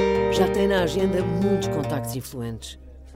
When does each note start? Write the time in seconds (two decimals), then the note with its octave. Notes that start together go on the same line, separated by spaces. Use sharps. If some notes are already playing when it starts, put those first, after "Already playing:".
Already playing: G3 A#4
0.15 A#2
0.36 G3
0.56 G3
0.78 A#2
0.99 G3
1.20 A#2
1.41 G3
1.63 A#2
1.83 A#2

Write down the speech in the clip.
já tem na agenda muitos contactos influentes.